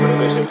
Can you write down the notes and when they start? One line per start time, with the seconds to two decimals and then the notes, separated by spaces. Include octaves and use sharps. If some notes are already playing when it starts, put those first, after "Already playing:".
Already playing: D3 G#3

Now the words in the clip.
creo que es el